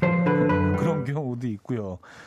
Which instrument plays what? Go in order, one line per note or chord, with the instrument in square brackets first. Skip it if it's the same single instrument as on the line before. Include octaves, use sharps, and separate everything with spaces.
[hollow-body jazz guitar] F3 C5
D3 B4
F#2 B4
G3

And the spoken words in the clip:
그런 경우도 있고요.